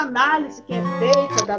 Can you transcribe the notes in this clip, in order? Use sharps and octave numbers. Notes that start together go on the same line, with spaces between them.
G2
A#2 F3
F3 C#4 C#6
A#2 F3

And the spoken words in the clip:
análise que é feita da